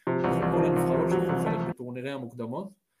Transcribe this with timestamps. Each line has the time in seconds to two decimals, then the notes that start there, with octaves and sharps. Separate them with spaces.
0.07 C3 F3
0.24 C2
0.30 E3
0.42 C2
0.53 F3
0.58 D#3
0.76 C2
0.94 C3
1.11 F#3
1.29 C2
1.46 A3